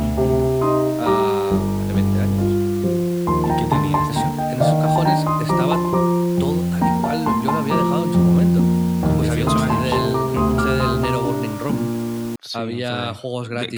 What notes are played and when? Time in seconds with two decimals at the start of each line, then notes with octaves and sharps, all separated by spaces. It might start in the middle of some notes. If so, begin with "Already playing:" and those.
Already playing: D2
0.17 C3
0.61 D#4 C6 D#6
1.06 G3 A#5 D6
1.51 G1
1.94 G2
2.38 F4
2.84 F3
3.27 D#2 A5 C6
3.44 A5
3.50 G5 A#5
3.72 D3 A5 C6
3.94 A5 C6
4.16 A#3 G5 A#5
4.38 D#5 G5
4.60 D#3 D5 F5
4.86 G5
4.96 A5
5.05 D4 G5 A#5
5.26 C6 D#6
5.49 F3 A#5 D6
5.71 A5 C6
5.85 C6
5.93 F3 A#5 D6
6.37 F2
6.81 A#3 G5 A#5
7.04 F5 A5
7.26 A2 A5 C6
7.48 A5 C6
7.70 F3 A#5 D6
8.14 F2
8.59 A#3
9.03 D#2
9.47 A3 C6 D#6
9.70 A5 C6
9.92 C3 A5 C6
10.14 A#5 D6
10.36 D2 C6 D#6
10.58 D6 F6
10.80 C3 C6 D#6
11.03 A#5 D6
11.24 D4
11.70 A#2